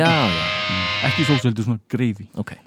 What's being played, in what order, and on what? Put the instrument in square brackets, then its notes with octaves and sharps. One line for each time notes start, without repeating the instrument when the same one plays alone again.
[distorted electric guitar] C5 D#5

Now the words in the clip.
já, já, já, Mhm. ekki sósveldur, svona greiði ok.